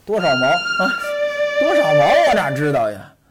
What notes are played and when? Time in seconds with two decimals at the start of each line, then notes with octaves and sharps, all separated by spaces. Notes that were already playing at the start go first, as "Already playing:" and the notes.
0.20 F6
1.01 D5